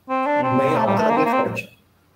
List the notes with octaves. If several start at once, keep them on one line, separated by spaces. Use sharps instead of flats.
C4
D4
C4
A3
G3
A3
A#3
C4
A#3
C4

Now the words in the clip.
Uhum. Bem alta na minha frente.